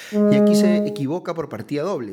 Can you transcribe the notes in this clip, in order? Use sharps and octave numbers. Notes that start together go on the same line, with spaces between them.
G#3